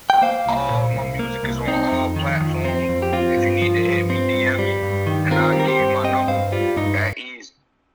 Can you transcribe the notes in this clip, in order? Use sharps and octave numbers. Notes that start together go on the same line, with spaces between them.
G5
A#3 C5 F5
C2
A#2
C2
A#3
C2
C4 D#4
F2
D#3
F2
C4
F2
G4
C4 F4
G2
F3
G2
C4
G2
G3
G2
D#3
C4 F4 A#4
G4
G3 A#4
G4 C5
G2
C4 D#5 G5
G2 C5 F5
G3 F4
G2 D#4